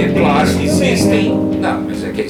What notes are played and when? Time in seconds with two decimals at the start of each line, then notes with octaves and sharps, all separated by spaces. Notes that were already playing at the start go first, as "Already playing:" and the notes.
Already playing: C2 C3 F3 A3 D4
0.13 C2 C3 F3 A3 D4
0.42 F2 C#3 F#3 A#3
0.70 F2 C#3 F#3 A#3
0.99 G#2 D#3 G3 C4 D#4
1.27 D#3 G3 C4 D#4